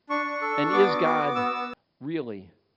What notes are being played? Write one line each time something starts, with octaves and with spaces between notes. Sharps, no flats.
D4 C#6
D4
A4
D4
B3 D6
F#4
B3 D6
B3
B3 E6
B3